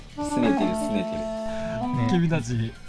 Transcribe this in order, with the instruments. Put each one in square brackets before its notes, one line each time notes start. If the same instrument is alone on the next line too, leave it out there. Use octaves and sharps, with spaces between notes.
[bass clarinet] D4
D4
C#4
A3
B3